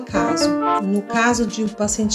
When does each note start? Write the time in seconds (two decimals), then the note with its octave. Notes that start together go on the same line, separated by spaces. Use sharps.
0.14 A#3 D4
0.28 E4
0.41 D4
0.61 F4 A4
1.09 A#3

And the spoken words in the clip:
caso. No caso de o paciente